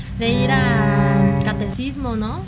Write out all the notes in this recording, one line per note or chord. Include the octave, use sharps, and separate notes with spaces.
C#3 G3